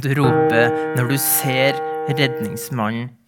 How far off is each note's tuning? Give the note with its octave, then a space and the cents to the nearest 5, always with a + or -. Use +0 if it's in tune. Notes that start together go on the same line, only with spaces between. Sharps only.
D#3 +15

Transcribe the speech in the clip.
du roper når du ser redningsmannen